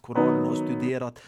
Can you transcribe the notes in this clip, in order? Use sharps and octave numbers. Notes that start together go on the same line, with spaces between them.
D#3 F#3 B3 D#4